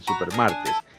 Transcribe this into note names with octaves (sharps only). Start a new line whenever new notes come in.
F#4 A#5 B5
D4 G#4 A#4
D4 G#4
E4 A4 G#5